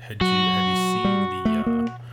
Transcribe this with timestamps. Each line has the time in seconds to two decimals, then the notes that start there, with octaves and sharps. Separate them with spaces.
0.21 F#3 F#4
1.04 G3
1.45 A3
1.66 A#3